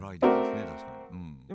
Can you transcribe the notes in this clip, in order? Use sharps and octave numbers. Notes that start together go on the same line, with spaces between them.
A3 C4 F#4 A#4 D5